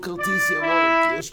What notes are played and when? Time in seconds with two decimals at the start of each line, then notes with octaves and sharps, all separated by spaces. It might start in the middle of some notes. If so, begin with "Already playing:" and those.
0.19 D5
0.61 E4